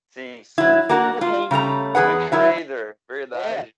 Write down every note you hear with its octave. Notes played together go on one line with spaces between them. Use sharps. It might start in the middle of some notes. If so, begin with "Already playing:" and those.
F#3 E4
A#3 D4 F#4 A#4
F4
C#3 G3 A3 A#5
E2 G#4 B4 F#5
F#3 E4 E5